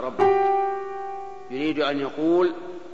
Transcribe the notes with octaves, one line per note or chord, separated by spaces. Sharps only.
F#4 G4 G5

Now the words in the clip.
ربك. يريد أن يقول